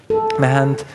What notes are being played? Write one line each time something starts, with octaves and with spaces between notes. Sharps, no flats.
A4